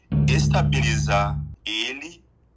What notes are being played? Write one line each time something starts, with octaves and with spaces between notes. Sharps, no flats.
A1 D2 G#2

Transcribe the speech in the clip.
estabilizar ele,